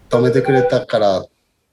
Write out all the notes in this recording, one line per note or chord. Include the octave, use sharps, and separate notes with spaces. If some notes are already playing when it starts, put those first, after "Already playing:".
A#4
A#4
B4
G5
B4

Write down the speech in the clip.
止めてくれたからっ